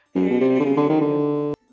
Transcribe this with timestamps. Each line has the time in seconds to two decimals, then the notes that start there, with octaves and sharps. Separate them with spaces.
0.15 F#2
0.30 B2
0.41 C3
0.60 D3
0.64 C#3
0.77 D3
0.89 D#3
1.01 D3